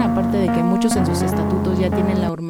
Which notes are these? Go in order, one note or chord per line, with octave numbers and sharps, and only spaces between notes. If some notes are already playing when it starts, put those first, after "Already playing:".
Already playing: F2 C#3 A#3
A#3
A#3
F2 C#3 B3
F3
F#3
G#3
G#3